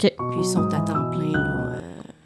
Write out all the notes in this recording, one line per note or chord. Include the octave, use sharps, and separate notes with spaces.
B2 C#6
F#3
G#2 D#6
E3
B2 E6
F#3
C#2 F#6
B2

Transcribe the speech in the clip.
Puis ils sont à temps plein là, euh,